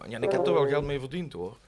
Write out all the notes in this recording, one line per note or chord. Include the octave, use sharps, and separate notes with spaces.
F2
G3
C3
F3
C#3